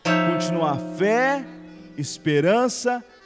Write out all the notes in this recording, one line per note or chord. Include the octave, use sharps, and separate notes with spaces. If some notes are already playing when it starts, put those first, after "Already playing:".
F3 D#4 C#5 E5